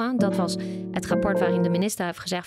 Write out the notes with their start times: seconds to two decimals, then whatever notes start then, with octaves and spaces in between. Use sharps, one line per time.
0.19 A2 F#3 D5
1.10 A2 F#3 C5
1.35 C5
1.41 A#4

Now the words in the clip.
Hè. Dat was het rapport waarin de minister heeft gezegd...